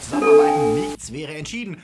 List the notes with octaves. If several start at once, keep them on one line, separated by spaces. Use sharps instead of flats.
D4
A4
D4
G5
G#5